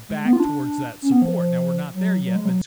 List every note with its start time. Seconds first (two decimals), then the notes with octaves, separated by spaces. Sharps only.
0.09 G#3
0.25 B3
0.33 F4
0.40 D4
1.02 C#4
1.12 B3
1.22 F3
1.32 F3
1.94 F#3
2.24 F#3
2.35 G#3
2.45 F#3